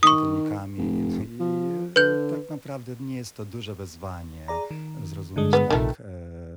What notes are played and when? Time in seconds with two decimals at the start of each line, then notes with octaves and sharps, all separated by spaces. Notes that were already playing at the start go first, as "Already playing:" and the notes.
0.03 D#3 C#6 D#6
0.78 F1
1.40 F3
1.96 D3 B4 G6
4.48 G#4 D5 A#5
4.71 D#3
5.36 G2 D3 G#3
5.53 B3
5.70 A#1 C3 D#3 A3